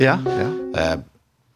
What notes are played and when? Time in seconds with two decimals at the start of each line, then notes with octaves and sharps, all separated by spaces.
0.08 C3
0.26 C4 F#4
0.42 C4
0.59 C4
0.75 C4